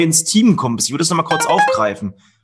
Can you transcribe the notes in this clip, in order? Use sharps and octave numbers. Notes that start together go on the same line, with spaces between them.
G5
A#4
B4
G#5
C5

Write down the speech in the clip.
ins Team kommst. Ich würde das nochmal kurz aufgreifen.